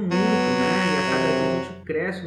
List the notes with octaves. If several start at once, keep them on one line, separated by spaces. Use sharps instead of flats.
F#3 B3
C3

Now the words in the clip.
muito, né? E a cada dia a gente cresce